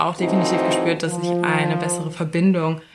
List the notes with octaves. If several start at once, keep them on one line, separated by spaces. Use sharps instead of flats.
A2 E3 F3 C4 D#4 F#4
F3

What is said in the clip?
auch definitiv gespürt, dass ich eine bessere Verbindung